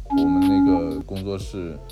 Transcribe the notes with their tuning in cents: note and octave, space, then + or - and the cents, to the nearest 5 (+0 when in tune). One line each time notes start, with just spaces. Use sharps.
C#4 +20